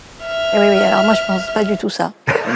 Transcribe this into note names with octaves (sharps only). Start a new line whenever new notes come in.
E5 F6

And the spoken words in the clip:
Eh oui, oui, alors moi je pense pas du tout ça.